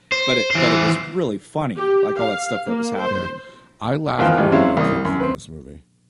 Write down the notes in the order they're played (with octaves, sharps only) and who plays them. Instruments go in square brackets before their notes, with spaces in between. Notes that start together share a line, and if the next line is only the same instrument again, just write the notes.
[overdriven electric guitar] C5
E3 C5
[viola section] G4
F5
A#3
C5
[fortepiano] G#1 E2 F3 F5 G5
A1 G3
F#3 G#3 C4 C#4 E4 F5
C2 D#6
F#2
C4 B4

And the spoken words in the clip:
but it but it was really funny, like all that stuff that was yeah. I laughed more than my kids did in this movie.